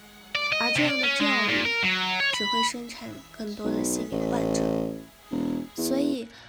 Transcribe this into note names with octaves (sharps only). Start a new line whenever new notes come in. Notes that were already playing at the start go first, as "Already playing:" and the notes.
D5
D#5
C3
D5
C#4
G#3
A#2
A#4
F#3
C#5
B5
B1
A1
E1
E2